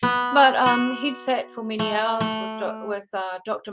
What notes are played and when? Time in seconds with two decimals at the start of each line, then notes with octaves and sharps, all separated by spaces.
0.03 B3
0.66 F#4
1.79 A3
2.20 A3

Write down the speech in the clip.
but um, he'd sat for many hours with with uh, Dr.